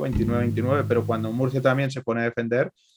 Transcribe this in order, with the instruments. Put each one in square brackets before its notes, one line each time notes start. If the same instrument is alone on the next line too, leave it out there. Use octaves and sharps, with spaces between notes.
[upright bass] G#2 D#3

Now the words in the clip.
29-29, pero cuando Murcia también se pone a defender,